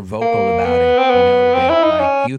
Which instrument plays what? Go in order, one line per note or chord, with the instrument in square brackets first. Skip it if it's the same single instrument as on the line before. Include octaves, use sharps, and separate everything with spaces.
[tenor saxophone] A#3
B3
C4
B3
C4
E4
D#4
C#4